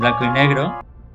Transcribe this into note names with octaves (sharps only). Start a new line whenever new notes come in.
C#5 D5 G#5
F4 G#4
B5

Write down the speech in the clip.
blanco y negro